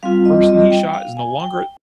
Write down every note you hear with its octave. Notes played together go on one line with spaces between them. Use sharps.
G3 C4 F4 F5
D#5
D#5
G5
F5
G#5
G5